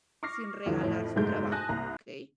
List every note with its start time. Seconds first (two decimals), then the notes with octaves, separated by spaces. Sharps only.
0.23 C#6 D6 F6 A#6 C7
0.66 E2 D3 E3 F3 G3
0.81 F2 A2
1.15 F#1 B1 G#2 G#3 A3 G6
1.52 G#5 A5 D#6 F#6 A#6
1.69 C2 A#3 A#5